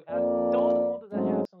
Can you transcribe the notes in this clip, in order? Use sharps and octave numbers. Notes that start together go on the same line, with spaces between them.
F2 F3 A#3 D5
G#2 F#3 G#3 A3 C4 C#4